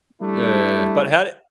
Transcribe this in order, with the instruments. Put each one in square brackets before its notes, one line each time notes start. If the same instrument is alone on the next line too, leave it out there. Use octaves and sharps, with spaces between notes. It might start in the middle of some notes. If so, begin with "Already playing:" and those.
[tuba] G3 [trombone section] A3 D4 E4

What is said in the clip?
Yeah. But how?